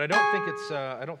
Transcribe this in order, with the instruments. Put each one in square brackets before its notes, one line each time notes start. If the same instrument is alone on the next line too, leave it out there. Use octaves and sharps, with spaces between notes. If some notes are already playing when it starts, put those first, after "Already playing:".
[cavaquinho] G#4 G#5 C#6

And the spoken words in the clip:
I don't think it's, uh, I don't